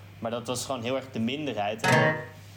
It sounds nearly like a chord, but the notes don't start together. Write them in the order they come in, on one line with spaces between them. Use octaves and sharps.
F#3 B2 D#3